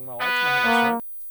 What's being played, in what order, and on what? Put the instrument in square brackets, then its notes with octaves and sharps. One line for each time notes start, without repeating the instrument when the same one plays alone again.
[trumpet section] B3
[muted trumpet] A#3